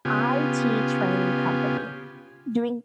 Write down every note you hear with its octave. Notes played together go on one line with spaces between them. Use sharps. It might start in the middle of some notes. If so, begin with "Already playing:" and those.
C#3 B3 F4 G4 G#5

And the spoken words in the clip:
IT training company doing